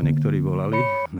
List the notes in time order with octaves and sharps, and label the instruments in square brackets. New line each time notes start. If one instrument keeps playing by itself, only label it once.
[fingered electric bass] D3 A#3 B3
[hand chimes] C#5 B5 C#7